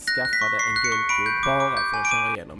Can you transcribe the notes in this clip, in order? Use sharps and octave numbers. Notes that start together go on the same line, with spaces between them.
F#6 A#6
F#6
B6
C#6
C#6 C7
F#6
C#7
C#6
B5 D7
G6
D6
D6
G6
G#5
D7
D6 D#7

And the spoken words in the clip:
skaffade en GameCube bara för att köra igenom